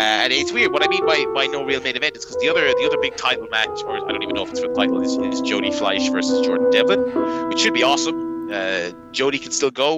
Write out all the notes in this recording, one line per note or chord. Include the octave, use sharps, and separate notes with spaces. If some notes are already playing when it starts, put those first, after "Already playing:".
Already playing: E4
F4
F#4
G4
A4
A#4
B4
C5
B4
A4
A#4
A#4
G#4
G4
E4
D#4
E4
B3
C4
D#4
E4
D4
C4
B3
B3
B3
E4